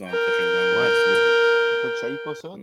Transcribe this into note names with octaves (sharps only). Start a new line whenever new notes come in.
A#4 G5